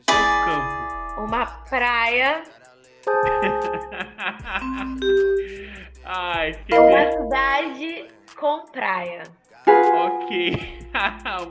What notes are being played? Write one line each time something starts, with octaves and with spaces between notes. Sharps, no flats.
E4 G#4 D5
G#4 C5 G#5 A5 D#6 G6
C4
G4
E4 A#4 D#5 F5 B5
F4 F#4 G#4 B4